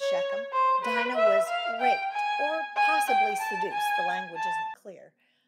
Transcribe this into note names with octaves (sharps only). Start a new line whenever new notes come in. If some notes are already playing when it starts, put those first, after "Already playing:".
Already playing: C#5
C5
B4
E5
F5
G5
G#5
G#5
G5
A5
G#5
A5